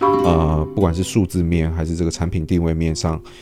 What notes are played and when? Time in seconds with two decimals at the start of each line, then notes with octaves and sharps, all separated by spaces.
0.01 D4 F#4 G4 F5 B5 C#6